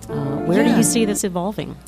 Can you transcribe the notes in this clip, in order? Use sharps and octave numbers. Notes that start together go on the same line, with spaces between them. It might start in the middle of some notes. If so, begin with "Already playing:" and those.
Already playing: A2
A3
D4
F4
F3
D4
F4
F4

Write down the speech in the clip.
Uh, where yeah. do you see this evolving?